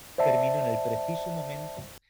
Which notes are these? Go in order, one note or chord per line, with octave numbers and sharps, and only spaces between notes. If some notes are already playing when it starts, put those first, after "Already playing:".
C5 D5 E5 A5